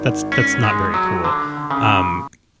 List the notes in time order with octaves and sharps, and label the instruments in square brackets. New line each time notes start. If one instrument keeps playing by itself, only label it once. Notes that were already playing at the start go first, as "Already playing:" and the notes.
Already playing: [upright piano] G#1
[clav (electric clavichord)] C#4
G#3
F#3
D3
C#3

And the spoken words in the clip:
That's that's not very cool. Um,